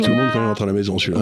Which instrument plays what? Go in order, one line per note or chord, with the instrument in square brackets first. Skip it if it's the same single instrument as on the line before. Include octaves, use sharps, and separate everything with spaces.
[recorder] D#5
[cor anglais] D#4
G#3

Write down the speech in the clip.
tout le monde quand il rentre à la maison, celui-là.